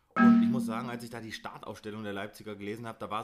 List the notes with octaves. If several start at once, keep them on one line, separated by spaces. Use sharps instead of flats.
G3 A#3